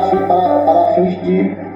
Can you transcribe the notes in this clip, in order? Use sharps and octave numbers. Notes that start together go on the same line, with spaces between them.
G4
D4